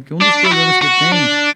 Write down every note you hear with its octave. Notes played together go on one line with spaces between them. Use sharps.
D4
E4
F#4
F#4
D4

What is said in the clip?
Porque um dos problemas que tem,